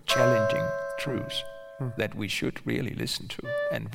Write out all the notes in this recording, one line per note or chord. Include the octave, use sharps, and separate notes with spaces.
C5 C#5 E5
D5